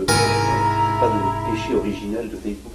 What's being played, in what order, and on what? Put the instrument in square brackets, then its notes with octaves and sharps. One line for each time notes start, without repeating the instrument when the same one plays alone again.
[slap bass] G#2 C3 [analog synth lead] E4 [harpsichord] A#4 G#5 [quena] A#5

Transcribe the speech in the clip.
euh, peut-être pas de péché originel de Facebook,